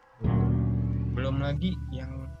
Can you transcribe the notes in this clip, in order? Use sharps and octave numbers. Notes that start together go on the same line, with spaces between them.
D2 A#2 C#3 F#3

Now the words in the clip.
betul, betul. belum lagi yang